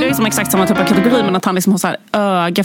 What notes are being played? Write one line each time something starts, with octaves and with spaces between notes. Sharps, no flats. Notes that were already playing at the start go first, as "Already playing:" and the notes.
Already playing: E2
C#3
E2
G3 E4 G4
C#4 F4
E3
C4 E4
A#3
C#4